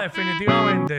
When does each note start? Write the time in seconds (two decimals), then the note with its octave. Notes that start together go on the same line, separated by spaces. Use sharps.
0.14 E4
0.47 B2 F#3 C#4 G#4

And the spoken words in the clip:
definitivamente.